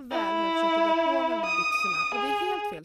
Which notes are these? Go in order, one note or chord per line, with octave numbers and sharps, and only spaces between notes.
E4
D#6
G#4